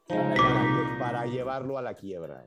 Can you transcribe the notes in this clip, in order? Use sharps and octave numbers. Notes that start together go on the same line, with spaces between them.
F3 G#3 D#4
C2 A#2 D6 B6